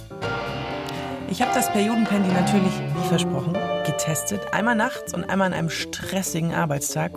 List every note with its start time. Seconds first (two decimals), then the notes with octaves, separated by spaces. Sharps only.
0.22 C3 G3 A#4 D5 F5
1.41 F3 F4 G4 G5
2.06 E3 G#3 A#3
2.29 C#2 F#3 D#4 A#4 G5
2.95 F3 F#4
3.55 A4 D5 F5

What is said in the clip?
Ich habe das Periodenpandy natürlich, wie versprochen, getestet. Einmal nachts und einmal an einem stressigen Arbeitstag.